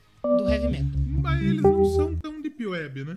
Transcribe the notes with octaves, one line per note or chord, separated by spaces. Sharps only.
B3 D5
C#2
C#3
C#2
C#3
G3
E2 G4
E2